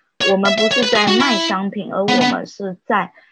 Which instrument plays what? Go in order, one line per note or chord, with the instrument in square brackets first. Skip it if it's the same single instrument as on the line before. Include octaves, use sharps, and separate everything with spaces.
[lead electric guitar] C#5
E5
E5
C#5
B4
G#4
F#4
E4
B3
B3